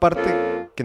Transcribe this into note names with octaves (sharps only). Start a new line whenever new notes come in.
F2 A#3 C#4 F4 A4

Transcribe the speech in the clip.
parte que